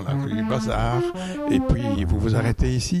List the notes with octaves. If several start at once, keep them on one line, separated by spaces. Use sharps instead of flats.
C#3
A3
F1
F4
F#3
D4
C4
C#4
E2
C3
B1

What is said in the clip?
la rue Bazar et puis vous vous arrêtez ici.